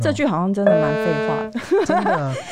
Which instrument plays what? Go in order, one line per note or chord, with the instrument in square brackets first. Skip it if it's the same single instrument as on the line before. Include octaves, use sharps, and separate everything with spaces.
[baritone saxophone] A3 [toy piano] D#5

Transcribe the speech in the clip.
这句好像真的蛮废话的， 真的，